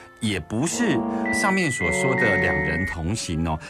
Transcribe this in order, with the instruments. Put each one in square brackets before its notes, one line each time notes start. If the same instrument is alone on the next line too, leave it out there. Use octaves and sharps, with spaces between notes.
[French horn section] A2 G#3 A#3
[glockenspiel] B6
[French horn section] C#3 F#3 A4 [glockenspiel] C7
[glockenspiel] A#6 C#7